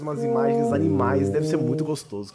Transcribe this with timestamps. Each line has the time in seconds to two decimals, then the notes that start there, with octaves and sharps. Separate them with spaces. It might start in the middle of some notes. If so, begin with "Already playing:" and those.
0.15 A#3
0.71 G2
1.33 D#3